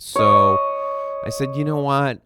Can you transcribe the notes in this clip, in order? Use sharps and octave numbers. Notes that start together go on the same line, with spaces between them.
C#5 D#5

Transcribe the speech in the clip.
So I said, you know what?